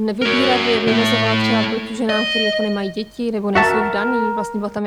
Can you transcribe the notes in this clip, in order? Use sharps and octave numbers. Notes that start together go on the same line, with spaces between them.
F#4 A#4
A3 E4
D#5
F#4 A#4 E5 A5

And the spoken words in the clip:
nevybíravě vymezovala třeba proti ženám, které jako nemají děti nebo nejsou vdaný. Vlastně byl tam